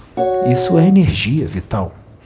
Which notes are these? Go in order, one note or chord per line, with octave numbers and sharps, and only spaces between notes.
F#4 C#5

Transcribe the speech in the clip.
Isso é energia vital.